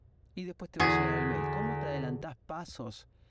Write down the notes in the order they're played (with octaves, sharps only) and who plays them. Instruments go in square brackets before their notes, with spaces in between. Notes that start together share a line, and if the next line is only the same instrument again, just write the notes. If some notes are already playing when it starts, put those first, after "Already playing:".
[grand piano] E2 G#6 [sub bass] D3 [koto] F#4 G#4